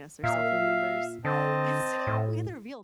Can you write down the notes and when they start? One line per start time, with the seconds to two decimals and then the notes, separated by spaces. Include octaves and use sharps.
0.23 A#2 E5 F5
1.25 D3 C4 D#5 A5
2.07 A2